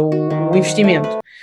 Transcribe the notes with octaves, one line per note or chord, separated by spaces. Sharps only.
F#4
D#3
C5
F#5
A3
B4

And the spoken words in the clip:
o, o, investimento.